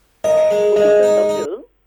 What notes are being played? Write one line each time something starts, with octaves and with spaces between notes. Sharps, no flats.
A#4 D#5
G#3
G#3 D#5
D#4
D#4